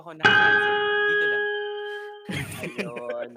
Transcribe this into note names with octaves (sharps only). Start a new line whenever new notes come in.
G#4 G6